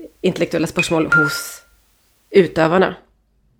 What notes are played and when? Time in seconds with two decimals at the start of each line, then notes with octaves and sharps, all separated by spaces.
0.79 D#7
1.12 F6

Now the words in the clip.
intellektuella spörsmål hos utövarna.